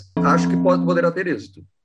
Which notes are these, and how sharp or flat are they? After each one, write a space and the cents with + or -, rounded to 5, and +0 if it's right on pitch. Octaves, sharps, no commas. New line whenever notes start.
F3 +0 C4 +0